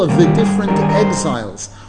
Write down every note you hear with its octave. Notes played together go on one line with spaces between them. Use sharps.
D#3 G3 A#3
G4
G2 G#4
D#3 G3 D4 A#4
G#4
A#4
G2 C5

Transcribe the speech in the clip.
of the different exiles,